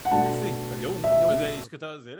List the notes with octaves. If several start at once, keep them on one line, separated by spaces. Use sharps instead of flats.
F#5
B2 A3 D4 A5
E5